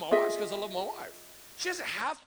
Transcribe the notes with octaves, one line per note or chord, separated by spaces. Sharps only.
F4 G#4 D#5 E5